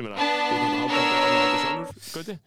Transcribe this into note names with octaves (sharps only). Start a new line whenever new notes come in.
B3 D4 A5
B3 D4 A#4 C#5 E6